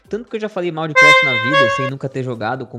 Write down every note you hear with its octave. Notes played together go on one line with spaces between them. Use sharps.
C5
C#5